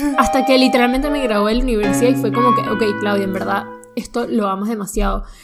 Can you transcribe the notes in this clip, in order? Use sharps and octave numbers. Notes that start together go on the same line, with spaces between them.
D#5 G5
G5
A4 D#5
C3 C#4 F5 G#5
C#5 C#6
A2 B4